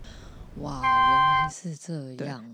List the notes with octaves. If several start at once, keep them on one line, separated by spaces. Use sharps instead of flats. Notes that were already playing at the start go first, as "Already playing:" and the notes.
G5 C6